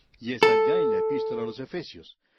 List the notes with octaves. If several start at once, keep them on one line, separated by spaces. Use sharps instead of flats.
A4